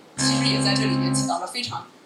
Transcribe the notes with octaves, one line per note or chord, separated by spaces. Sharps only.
C#2 C4